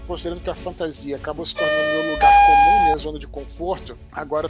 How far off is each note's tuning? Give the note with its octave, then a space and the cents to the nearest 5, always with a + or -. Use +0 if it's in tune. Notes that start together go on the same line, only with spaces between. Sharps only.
D#5 -45
G#5 -40